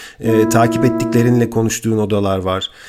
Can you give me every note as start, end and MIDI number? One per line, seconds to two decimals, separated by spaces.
0.24 1.79 46
0.24 1.45 64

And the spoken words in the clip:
e, takip ettiklerinle konuştuğun odalar var.